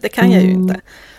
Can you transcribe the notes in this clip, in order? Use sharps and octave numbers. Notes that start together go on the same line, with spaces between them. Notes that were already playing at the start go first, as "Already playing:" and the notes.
F#3